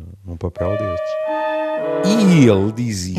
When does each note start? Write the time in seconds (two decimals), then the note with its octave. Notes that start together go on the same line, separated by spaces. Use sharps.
0.57 D5 D#5
1.26 D#4 A5
1.80 D3 E3 B4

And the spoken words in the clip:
num papel destes. E ele dizia.